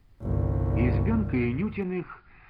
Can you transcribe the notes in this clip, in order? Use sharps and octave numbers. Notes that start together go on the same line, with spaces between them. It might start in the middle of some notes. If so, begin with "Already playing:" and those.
G1 C2